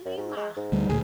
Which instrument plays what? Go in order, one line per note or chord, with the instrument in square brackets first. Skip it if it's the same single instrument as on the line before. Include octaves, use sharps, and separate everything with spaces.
[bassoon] F#2
G#2
G#3
G#2
[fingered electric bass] D2 G3
[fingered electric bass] D2 A#2 [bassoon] G#4